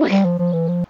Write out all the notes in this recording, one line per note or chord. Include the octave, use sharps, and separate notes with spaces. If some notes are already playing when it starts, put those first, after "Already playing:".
G3
F3
F3
E3
F3